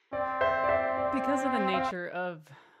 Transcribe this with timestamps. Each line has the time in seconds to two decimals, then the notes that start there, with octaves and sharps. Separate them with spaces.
0.13 C4 D5
0.41 C5 E5
0.64 D5
0.69 C5 E5
0.97 D5
1.74 F5